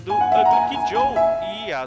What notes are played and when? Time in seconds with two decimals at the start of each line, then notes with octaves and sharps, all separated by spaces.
0.09 G#5
0.21 F#5
0.31 E5
0.37 F#5
0.45 A#5
0.53 G#5
0.74 G#5
0.95 G#5
1.16 E5